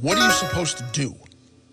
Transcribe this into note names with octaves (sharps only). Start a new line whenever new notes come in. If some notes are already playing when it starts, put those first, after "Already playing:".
D#4
F#4
C#5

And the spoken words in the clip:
What are you supposed to do?